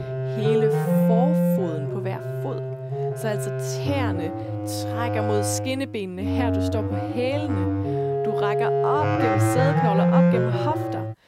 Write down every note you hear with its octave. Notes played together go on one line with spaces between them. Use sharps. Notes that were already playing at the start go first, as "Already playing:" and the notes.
Already playing: C3
D3
D3
D#3
F3
C3
B2
C3
C3
C#3
C3
G2
A2
G#2
F#2
G2
G#2
A2
G#2
G2
G2
C#3
G#2
A2
A2
D#3
E3
F3
F3
B2
A#2
A2